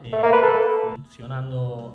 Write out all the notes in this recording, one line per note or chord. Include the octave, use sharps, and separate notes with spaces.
A3
A#3
B4
A4